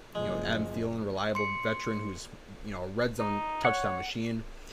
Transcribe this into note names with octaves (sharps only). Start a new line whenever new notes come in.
F#1 A#2 F3 G#3
C6 C#7
D#4
C#5 F#5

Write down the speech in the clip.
you know Adam Thielen, reliable veteran, who's you know a red zone touchdown machine.